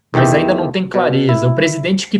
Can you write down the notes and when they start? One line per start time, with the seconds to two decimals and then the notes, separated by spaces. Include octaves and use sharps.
0.14 E2 D#3 E3 G4 E5
0.94 B2
1.29 E4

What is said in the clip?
mas ainda não tem clareza, o presidente que